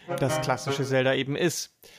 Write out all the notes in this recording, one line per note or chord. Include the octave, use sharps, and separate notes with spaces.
C#3 F3
C3 D#3
C#3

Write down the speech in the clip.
das klassische Zelda eben ist.